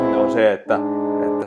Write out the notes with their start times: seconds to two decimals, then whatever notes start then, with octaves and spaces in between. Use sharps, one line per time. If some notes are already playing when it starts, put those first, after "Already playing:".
Already playing: B2 G#3 C4 E4
0.68 G#2 G#3 D4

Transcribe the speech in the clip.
on se, että, että